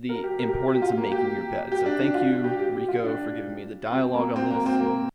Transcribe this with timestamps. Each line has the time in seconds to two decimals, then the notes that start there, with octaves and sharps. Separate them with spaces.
0.09 A#4
0.24 G4
0.39 A#4
0.49 G4
0.54 A#4
0.68 G4
0.82 F4
0.97 A#3
1.12 G4
1.72 G4
1.86 D4
2.01 D4
2.15 F4
2.44 G4
2.59 G4
2.74 G4
2.89 F4
3.04 D4
3.92 C4
4.14 A#3
4.36 C4
4.50 A#3
4.66 C4
4.80 A#3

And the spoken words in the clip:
the importance of making your bed. So thank you, Rico, for giving me the dialogue on this.